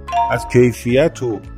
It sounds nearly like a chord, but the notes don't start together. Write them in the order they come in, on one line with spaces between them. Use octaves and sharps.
C6 F5 A#5